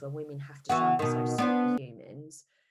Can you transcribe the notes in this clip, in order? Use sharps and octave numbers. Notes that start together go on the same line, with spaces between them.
E3 B3 F#4
B2 D#3
B3 D4 C5